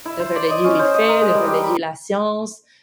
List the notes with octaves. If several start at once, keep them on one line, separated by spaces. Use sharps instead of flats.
E4
C5
D5
D#5
C#4
C5
D#5
A#4
G#3
G3
G4
B5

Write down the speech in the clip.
de, relayer les faits, de relayer la science,